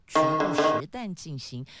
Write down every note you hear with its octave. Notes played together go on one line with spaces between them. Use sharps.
D#3
D3
D3
D#3